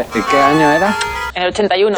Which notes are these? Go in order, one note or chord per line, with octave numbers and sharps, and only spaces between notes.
A#3 C4
A3 F#4 G4
A5 D#6
G#4 A#4
G#4 A#4 B4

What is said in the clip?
¿Y qué año era? En el 81.